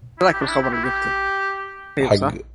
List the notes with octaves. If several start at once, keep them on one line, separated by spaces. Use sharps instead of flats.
E4
G4
D4
E4
G4
E4
G4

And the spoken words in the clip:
رأيك بالخبر اللي جبته؟ حق